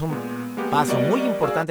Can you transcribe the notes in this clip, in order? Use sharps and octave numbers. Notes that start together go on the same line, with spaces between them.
A#2 G#3 B3
G#3 A#3 B3 G4
G3 A#3 F#4 A#4 D5 D#5
F#4 G#4 D5 F5 G#5 E6